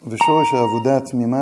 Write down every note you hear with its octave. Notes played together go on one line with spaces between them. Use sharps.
A#5